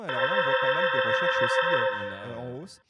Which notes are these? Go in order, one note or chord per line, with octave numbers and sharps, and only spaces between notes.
C5 A#5 E6 G6 A6